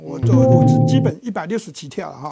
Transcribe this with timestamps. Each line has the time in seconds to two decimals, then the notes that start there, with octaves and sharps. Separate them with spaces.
0.23 A#2
0.32 C4
0.42 B2
0.52 D#3
0.62 D3